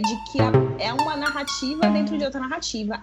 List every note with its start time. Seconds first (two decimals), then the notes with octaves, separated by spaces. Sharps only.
0.04 A5
0.39 A2
0.54 C3
0.99 A5
1.26 F6
1.48 C#6
1.83 G#3